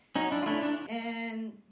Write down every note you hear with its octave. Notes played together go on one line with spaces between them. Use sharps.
F#3 C#4 D#4
D4 E4
F4
A3 C#4 D4 E4
D4